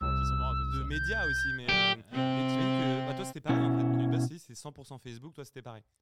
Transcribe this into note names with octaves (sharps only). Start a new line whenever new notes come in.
C2 E6
G6
D3 F#3 G4
C3 C4
B2 C#4 E4